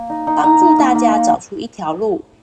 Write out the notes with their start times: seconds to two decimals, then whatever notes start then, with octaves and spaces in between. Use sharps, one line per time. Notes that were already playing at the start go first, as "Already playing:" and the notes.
Already playing: A#3
0.10 D#4
0.27 D#4
0.44 D#4 A#5
0.61 D#4
0.78 A#3
0.95 A#3
1.12 D#4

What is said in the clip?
帮助大家找出一条路，